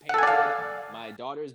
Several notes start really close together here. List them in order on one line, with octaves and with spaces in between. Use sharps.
F#5 A4 G#5 D5 F5